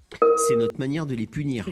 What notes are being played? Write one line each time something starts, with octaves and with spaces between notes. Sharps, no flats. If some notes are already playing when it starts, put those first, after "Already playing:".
A#4